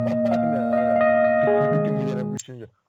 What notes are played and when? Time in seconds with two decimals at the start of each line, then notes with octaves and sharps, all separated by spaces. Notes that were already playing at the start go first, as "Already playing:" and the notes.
Already playing: A#2 A#3 D#5
0.32 F5
0.73 D#5
0.78 F5
0.96 F5
1.01 D#5
1.24 D#5
1.47 G#4
1.71 D#3 G#3